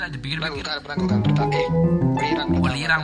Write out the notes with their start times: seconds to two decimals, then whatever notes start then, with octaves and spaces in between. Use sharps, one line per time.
0.97 F#3
1.10 G#2
1.25 D3
1.40 G#4
1.54 B4
1.69 E2
1.84 F3
2.01 C3
2.17 A5
2.31 E4
2.48 F2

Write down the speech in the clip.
tak dipikir-pikir penanggungan penanggungan pertama. Eh, welirang pertama. welirang